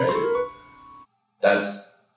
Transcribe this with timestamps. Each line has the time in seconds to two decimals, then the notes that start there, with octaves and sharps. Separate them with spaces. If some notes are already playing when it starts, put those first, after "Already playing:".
Already playing: A#5 B5
0.09 C6
0.11 A4 C#6
0.24 A#4
0.35 B4 C#6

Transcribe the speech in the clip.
right? It's that's